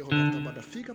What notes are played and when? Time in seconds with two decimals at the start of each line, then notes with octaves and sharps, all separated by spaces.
0.12 D3